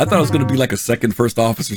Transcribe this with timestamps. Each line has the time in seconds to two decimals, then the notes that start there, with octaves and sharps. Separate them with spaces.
0.06 G#2
0.14 F#3
0.21 B2
0.29 G#2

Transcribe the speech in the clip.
I thought I was going to be like a second first officer.